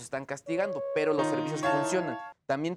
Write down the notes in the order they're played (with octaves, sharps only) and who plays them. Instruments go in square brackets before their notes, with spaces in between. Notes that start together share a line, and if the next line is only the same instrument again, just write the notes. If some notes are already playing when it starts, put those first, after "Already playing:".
[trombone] C#5
[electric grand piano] D#3 D#4 F4
[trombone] E4 [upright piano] C#5 F5 A5